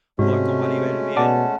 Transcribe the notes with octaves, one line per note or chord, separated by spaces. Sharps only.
G#2 C3 G#3 A3 C#4 F#4
B2 D5 F#5 A5